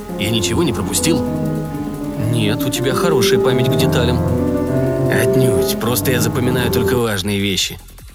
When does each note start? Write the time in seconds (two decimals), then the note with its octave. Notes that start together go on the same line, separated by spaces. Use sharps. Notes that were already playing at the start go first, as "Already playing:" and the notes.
Already playing: G#3
0.09 F3
0.23 F4
0.38 F2
0.53 F2
0.68 G#3
0.83 D3
0.97 B3
1.13 G#3
1.27 D#3
1.42 G#3
1.57 G#3
1.72 D3
1.87 G#3
2.01 D4
2.17 D#3
2.31 D4
2.46 D4
2.61 D4
2.76 F4
2.91 G3
3.05 G3
3.20 G3
3.35 G#3
3.50 C3
3.65 D#3
3.80 F2
3.95 F2
4.09 F3
4.24 B2
4.39 D4
4.54 D4
4.68 C3
4.84 F4
4.98 C3
5.13 G3
5.28 G3
5.42 G3
5.57 G#3
5.73 G#3
5.87 G2
6.02 D#3
6.17 G#3
6.32 D#3
6.47 F2
6.62 G3
6.77 G3